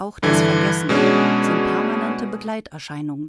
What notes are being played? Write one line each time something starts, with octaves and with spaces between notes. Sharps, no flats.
G2 D3 E3
B2 G#3 C#4 D4